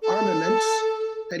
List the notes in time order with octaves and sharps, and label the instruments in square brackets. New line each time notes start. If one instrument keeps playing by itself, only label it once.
[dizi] A4